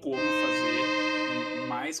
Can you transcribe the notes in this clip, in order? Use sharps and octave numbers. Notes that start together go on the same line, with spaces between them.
D#4 C5